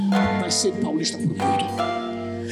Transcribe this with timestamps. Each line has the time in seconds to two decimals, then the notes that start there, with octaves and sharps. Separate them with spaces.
0.12 A3 B3 D#5 F5
1.40 B2 G4
1.78 D5 E5 F5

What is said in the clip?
vai ser paulista para o mundo.